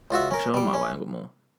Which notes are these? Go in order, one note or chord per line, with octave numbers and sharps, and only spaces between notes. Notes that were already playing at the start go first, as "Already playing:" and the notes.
C#2 F4 F#4 E5
C#4 A#4
G3 D6
C#4